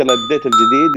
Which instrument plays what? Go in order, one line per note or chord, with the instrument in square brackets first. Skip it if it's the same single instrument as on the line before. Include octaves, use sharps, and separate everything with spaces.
[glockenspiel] D#6
E6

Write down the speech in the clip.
الابديت الجديد